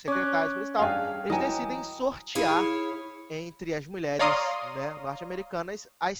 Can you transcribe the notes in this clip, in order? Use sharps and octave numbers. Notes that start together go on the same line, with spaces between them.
C#4 D6 F#6
G2 G#4 F5 G#5 F6
E3 F#3 D#5 G5 G#5 A#5 D#6
E4 G#4 C#5 F5
C#5 D5 F5 A#5 C6 D#6